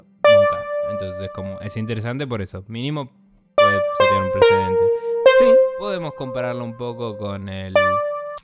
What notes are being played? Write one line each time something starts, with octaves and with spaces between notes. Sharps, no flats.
D5
D5
C5
A#4
C5
D5